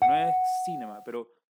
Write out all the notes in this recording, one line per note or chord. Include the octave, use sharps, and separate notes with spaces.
F#5